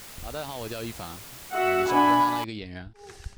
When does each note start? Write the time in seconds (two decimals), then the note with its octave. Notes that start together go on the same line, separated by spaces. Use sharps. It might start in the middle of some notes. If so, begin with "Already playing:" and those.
1.52 F#4 E5 F#5
1.88 D4 G#5 B5